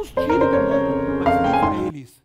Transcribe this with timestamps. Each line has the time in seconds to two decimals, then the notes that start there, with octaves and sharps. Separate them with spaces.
0.17 F2 C5
0.29 A#4
0.35 C#3
0.41 C5
0.53 F2 C#5
0.71 C#3 C#5
0.89 F2
1.08 C#3
1.26 F2 F5
1.44 C#3 G5
1.53 G#5
1.62 G#2 C6